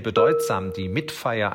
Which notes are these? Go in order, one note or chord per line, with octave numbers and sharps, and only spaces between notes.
A#4